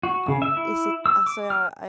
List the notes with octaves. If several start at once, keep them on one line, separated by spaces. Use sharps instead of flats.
F#4
C#3
E5
E4
E6
D6
F6